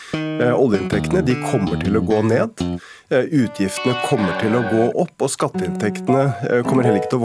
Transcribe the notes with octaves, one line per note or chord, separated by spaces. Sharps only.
D#3
F#3
D#2
D3
D#2
F2
A2
F2
D4
F#4
F#2 C#5 F#5 G5
F#3
F5
E3 G#3 A3 C4
A4 B4 D#5 F#5 G#5